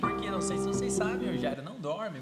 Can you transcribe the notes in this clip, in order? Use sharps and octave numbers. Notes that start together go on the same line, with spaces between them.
C2 D6
G3
C3
C2
F#3
B3